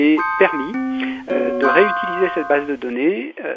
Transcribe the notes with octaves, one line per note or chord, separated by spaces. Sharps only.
A5 C6 D#6 G6 C#7
C4
B3 F#4 C#5
F5 C6 C#6 D#6 F#6 G6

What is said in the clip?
est permis de réutiliser cette base de données